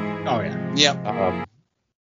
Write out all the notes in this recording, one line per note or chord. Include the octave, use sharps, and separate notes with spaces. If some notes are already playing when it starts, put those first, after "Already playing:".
Already playing: G#2 E3 G#3 E4 G#4
C3 F3 G#3
F3 A#3 E4 G#4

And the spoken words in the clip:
Oh yeah. Yep. Um,